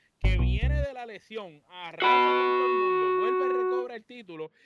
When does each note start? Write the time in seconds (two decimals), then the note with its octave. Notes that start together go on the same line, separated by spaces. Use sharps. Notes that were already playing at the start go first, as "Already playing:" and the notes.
0.24 G#1
0.39 B1
0.62 C2
2.02 F#4 B5